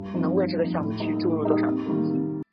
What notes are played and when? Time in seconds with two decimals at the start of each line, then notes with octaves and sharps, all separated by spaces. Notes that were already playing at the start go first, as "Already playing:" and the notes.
Already playing: G2
0.14 F3 C4 D#4
0.35 G2
0.58 F3 C4 D#4
0.79 A2
1.00 G3 A#3 D#4 G4
1.22 A2
1.43 G3 A#3 D#4 G4
1.65 C3
1.86 D#3 G3 A#3
2.08 C3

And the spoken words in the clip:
能为这个项目去注入多少资金。